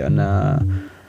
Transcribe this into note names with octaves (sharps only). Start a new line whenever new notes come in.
D3
F#2
D3
C#4
F#2 D4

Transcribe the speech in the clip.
an einer,